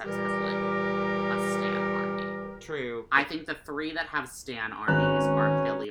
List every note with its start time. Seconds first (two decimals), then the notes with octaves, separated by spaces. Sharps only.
0.05 A#2 E3 G3 G4 A#4
4.88 G#1 C#4 F#4 B4 A#5 F#6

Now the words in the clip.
X has like a stan army. True. I think the three that have stan armies are Billie,